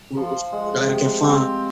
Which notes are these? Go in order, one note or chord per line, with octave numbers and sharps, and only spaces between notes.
F3
G#3
C3
C4